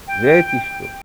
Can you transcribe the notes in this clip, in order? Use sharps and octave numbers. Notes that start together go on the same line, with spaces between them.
G5